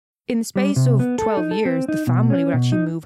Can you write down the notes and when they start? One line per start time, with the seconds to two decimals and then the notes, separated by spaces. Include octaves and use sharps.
0.56 G3
0.76 C3
0.99 B3
1.18 A4
1.37 D#4
1.51 A4
1.65 C4
1.88 D#4
2.07 B2
2.30 C#4
2.53 B2
2.72 D#4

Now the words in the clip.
in the space of twelve years, the family would actually move